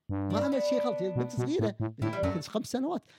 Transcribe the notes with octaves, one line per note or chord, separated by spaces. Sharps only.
G2
D4
E4
B3 D4
B2
B2
A2
A2
A2 E4 G4
G3
F#2 F#3 A3